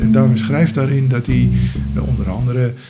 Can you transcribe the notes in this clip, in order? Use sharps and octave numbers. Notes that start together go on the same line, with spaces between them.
G#2 A3
B1 G2
C#2 A#2
B2